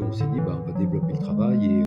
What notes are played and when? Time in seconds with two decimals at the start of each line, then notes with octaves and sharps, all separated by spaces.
0.01 A2
0.20 D3
0.38 E3
0.75 F#3
0.84 F3
0.93 D#3
1.03 E3
1.12 D3
1.21 G3
1.30 G#3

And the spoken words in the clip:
on s'est dit bah on va développer le travail et